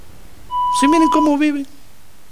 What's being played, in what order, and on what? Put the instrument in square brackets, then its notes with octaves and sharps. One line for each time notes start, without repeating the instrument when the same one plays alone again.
[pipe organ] B5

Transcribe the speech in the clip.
Si miren cómo viven,